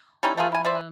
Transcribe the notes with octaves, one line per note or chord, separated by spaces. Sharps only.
G3 C#4 D#4 E4
A3 A#3 F4 G#4
E4 G#5
C5 D5 E5